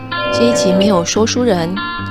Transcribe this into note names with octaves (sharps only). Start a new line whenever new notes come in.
F#2 B2 B3 D5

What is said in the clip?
这一集没有说书人，